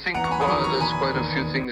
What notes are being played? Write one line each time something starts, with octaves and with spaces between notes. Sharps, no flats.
E2 F#5 A#5
C#6
G#5 B5
D#6
D#3 F#3 A#5 C#6
A#5 C#6
E1 G#5 B5
D#2 D#3